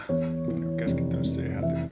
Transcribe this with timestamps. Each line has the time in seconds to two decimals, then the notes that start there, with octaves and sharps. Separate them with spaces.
0.09 E2 C#5
0.48 E3
0.86 F1
1.24 F1
1.62 E3 E5